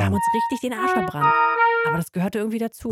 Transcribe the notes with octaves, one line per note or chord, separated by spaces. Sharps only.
A#5
F#4
E4 A#4 A#5 D#6
A#4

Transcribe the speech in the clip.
und haben uns richtig den Arsch verbrannt. Aber das gehörte irgendwie dazu.